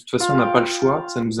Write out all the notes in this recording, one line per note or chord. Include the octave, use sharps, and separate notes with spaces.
F4
F5
G5